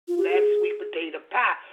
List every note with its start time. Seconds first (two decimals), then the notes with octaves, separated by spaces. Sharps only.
0.08 F4
0.18 G4
0.28 G#4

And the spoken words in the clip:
that sweet potato pie.